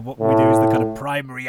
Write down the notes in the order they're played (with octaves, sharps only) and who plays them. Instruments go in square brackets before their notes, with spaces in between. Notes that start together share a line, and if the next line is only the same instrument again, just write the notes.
[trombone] A2